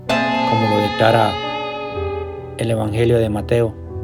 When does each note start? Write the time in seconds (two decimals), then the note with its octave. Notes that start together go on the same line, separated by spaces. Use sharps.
0.09 A#3 C4 G#4 C5 E5 A5